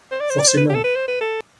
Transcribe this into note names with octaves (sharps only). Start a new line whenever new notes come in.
C5
D5
C5
D5
C5
B4
G4
A4
B4
C5
B4
A4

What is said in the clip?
forcément.